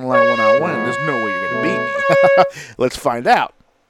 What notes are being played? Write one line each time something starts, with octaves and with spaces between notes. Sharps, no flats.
C#5
A2 F3 G#3 B3 C#5
B2 A3
C#5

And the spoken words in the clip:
the line one on one, there's no way you're going to beat me. Let's find out.